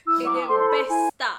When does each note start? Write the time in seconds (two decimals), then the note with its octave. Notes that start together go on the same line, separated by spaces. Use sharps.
0.06 E4 E6
0.27 D6
0.47 A4 C5 C6
0.59 C6
0.69 B5
0.89 E4 G#5